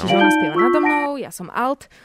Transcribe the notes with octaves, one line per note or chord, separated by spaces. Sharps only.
F4 D5 F5 D7 F#7
D#4 A5 G6 D7 G7
F4 C#6 E6 B6
F#5 A5 A#6 D7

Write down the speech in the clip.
čiže ona spieva nado mnou, ja som alt.